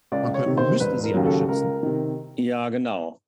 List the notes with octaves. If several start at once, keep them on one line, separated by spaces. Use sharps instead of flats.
C#2 D5
C#5
C3 D#3
C5
E1 B4
A#4
D#2 C#3 F#3
A4
C#2 A#4
C3 D#3